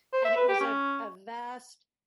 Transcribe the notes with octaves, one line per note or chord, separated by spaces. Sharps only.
C5
E5
B4
G4
C#4